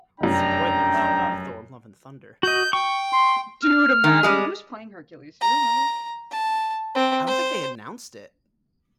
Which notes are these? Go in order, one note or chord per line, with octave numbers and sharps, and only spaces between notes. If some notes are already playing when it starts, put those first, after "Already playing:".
F1 F#2 D4 G5 A#5
F#4 D#5 G6
G5 C#6
C6
F6
D#3
G3 G#3 G#4
A#5
A5
C4
C5